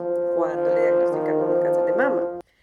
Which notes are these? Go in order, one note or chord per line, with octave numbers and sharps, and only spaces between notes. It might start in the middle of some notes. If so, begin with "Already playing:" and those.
Already playing: F3
F3
D#3
F3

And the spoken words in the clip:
cuando le diagnostican a uno cáncer de mama.